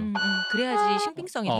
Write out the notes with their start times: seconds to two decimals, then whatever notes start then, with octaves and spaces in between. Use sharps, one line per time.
0.16 F#6
0.72 G#4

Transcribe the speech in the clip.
음, 음. 그래야지 신빙성이 어.